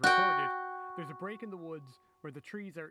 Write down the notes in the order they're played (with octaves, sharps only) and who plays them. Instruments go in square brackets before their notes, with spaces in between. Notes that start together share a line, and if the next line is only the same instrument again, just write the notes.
[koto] F#4 G5